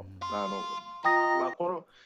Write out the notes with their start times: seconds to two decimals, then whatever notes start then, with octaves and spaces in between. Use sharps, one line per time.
0.22 F5 C6
1.05 F4 D#5 G5 A#5 D#6 A#6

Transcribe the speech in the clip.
うんあの、まあこ